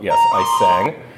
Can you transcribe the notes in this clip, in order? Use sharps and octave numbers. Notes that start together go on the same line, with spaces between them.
A#5
D#6
C6
A#5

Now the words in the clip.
Yes, I sang